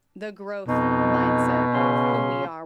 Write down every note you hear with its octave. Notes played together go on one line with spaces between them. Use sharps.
F2 B2 D#4
C#3 C#4 C6